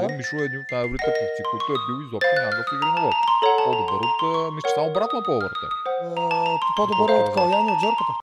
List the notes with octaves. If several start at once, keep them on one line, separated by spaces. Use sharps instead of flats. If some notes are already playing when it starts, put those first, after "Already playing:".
Already playing: C5 F#5
A#6
A6
A6
C7
C7
A#4 D#5 F#5 A#6
A#6
C6
C#6
D#6
C5 F5 A6
F#6
F6
D#6
A#5
A5
A#5
A#5
C6
A4 C#5 F#5 A#5
A5
A#5
C6
A#5
C6
C#6
A#4 C#5 F#5
D#6
D#6
D#6
F6
D#6
D#6
C5 F#5
A#5
A5
A#5
C6
C6
A#5
C5 F5
A5
A#5
A5
A#5
C6